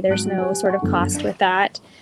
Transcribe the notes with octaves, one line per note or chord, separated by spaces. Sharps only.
G#1 F#3 F#6 D7
F#3
G4 C5 G#5
F#5 C#6
G1 F#2 D3
D4